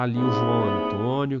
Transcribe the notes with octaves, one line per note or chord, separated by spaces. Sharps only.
C2 A#3 B3 D#4 G#4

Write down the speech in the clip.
ali o João Antônio,